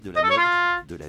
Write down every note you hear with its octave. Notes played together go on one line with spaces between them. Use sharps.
D#5
A4
C#5
F4